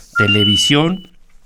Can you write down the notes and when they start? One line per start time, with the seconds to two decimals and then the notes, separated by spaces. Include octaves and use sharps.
0.16 F6
0.27 F7
0.39 F#7